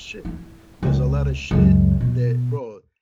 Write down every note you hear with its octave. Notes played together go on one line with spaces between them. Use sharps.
E4
C#2
C#2 F#2
B2